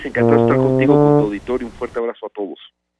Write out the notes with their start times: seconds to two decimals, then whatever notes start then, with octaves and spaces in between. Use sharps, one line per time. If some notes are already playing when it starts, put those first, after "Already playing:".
0.18 A#2
0.52 C3
0.88 D3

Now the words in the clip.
Encantado de estar contigo, con tu auditorio. Un fuerte abrazo a todos.